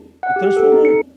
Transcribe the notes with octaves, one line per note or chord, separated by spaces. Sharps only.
F#5
G4
A4
D#4
C#7